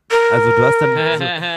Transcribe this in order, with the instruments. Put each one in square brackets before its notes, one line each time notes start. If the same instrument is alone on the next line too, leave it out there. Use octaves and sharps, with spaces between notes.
[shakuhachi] A#4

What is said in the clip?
Also du hast dann so,